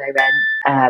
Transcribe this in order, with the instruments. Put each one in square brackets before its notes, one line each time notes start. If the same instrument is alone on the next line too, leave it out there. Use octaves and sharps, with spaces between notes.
[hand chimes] A6